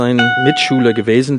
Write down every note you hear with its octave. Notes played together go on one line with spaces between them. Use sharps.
F#5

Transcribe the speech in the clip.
einen Mitschüler gewesen,